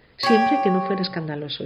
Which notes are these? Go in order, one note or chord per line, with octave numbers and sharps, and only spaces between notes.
G4 C#5